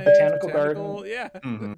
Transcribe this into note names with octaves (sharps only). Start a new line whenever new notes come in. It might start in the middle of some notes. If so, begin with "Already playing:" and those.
D5